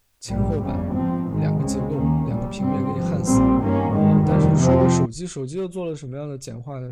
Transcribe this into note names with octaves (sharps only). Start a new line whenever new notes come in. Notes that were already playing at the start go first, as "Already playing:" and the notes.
A#1 G#2 G3
G1 F2 C#3 G3
G#2 F3 C4
G#1 G#2 D#3 G#3
C#2 C#3 G#3 C4
D#2 D#3 A#3 C#4
A#1 A#2 G3
G#1 G2 G3 C4
G#1 G2 F3
A#1 A#2 G3 C4
G2 D#3 A#3 C#4
G#1 G2 D#3 G#3
F1 D#2 D#3 G3
F2 C3 F3 C4